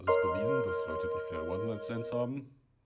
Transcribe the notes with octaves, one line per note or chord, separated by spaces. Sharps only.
A#4 C#5 D#5 C6 F6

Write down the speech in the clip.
ist es bewiesen, dass Leute, die viele One-Night-Stands haben,